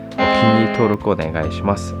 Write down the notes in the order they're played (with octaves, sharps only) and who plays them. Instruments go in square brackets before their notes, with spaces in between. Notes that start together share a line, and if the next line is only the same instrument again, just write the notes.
[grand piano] G#3 [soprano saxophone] C4